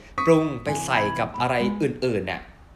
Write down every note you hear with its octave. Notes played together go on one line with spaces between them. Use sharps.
C#6 D#6 B6
C3 E3 G#5
B5 G#6 F#7
D#2 B2 B5
G#3 B4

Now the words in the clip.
ปรุงไปใส่กับอะไรอื่นๆเนี่ย